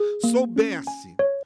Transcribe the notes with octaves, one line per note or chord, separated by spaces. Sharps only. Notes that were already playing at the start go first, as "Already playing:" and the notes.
Already playing: G#4
A#3
C#4
G#5
C#5